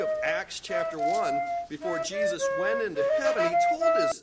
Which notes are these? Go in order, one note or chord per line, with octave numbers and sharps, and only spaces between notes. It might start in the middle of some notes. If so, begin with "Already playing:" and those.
Already playing: D#5
E5
F5
E5
D5
C#5
C#5
D#5
D#5
E5
F5
E5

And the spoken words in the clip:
of Acts chapter 1. Before Jesus went into heaven, he told his